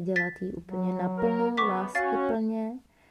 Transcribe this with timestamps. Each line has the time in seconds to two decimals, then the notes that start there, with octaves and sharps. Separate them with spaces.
0.16 A6 B6
0.64 F#3
1.18 A#4
1.57 F#2 C#3 B3 C#6 D6 B6
1.95 C#4 F#4 F5 A6